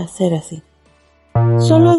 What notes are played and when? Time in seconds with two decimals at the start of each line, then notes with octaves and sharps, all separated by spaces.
1.35 A#2